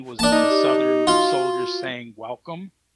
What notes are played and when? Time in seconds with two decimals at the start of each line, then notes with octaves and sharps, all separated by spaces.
0.19 A#3 D4 A5
0.33 D#4
0.49 G4
1.07 F4 F#4